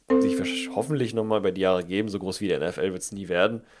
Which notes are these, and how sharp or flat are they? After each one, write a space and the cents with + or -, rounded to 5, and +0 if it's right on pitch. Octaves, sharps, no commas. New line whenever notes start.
C4 +0 A4 +35 C5 +0